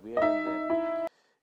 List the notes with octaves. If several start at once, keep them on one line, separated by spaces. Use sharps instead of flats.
D#5
D#4 E5
D#4
E4